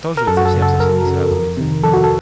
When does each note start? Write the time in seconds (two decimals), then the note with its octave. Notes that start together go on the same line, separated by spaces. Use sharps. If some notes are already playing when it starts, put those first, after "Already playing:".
0.17 A#4
0.27 F#2 A4
0.37 F#4
0.45 A4
0.54 C#3
0.62 A4
0.79 F#2 A#4
1.06 C#3
1.31 F2
1.57 C3 D#3
1.83 F2 A4
1.93 F#4
2.04 A4